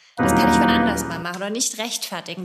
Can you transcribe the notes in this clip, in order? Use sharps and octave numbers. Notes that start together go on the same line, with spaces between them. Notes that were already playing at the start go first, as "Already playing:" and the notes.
D#1 E2 F#3 A#3 D#4 B4